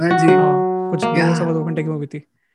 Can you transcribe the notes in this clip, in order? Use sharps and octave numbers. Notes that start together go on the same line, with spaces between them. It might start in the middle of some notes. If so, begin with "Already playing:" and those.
F#4
F#3 F#4
A#3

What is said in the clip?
हाँ जी. हाँ कुछ दो Yeah. सवा दो घंटे की मूवी थी.